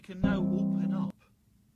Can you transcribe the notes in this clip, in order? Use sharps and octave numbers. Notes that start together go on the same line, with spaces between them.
E3 G3 C4